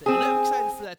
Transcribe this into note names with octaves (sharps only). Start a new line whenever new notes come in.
C4 G#4